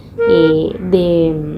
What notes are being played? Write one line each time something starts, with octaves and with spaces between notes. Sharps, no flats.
A#4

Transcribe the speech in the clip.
eh, de,